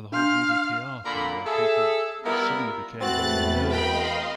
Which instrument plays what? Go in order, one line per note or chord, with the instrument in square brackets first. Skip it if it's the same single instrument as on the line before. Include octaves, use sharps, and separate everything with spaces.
[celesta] D4 C6 G6 [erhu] F5
[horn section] A#2 D3 A#4 F5 B5
G#4 A4 E5
G3 B3 E4 F4 A#4
[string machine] E2 [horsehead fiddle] A3 B4 [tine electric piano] C4 F#4 [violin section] F#6 A6
[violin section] A#4 G5 B5 [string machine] D#5 F5 C6